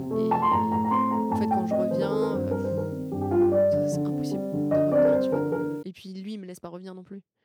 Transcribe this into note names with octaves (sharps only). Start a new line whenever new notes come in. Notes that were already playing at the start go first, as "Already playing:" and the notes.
Already playing: C3
A3
A3 A5
C6
A2 A#5
A2 A#5
A#5
C4 C6
A3 A#5
A2 A5
A2 G5
C4 D#5
D#3 C5
A#4
C4 A4
A#4
G2 C5
G3 A#4
C5
D#3
A#4
C4
G2 G4
G4
G3 F4
G4
G3 D5
D3
D3
C4
G3
D3
D3 D#5
C4 D5
A#4
G3 C5
D3 A#4
D3 A#4